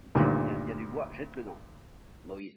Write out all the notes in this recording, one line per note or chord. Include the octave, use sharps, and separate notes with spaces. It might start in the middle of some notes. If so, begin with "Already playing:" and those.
D2 G2 A#2 D#3